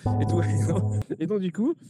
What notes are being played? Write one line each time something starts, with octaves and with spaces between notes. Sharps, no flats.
G#2 B3
G#2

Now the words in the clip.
Et tout Et donc du coup